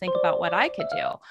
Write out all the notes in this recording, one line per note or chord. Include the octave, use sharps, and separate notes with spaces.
C5
D5
D5
E5
F5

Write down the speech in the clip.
think about what i could do.